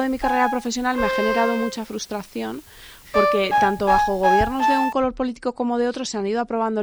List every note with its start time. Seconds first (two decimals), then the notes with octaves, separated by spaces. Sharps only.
0.22 G#5
0.96 C5
3.15 D5
3.51 G#5
3.88 G#5
4.24 G#5
4.60 A5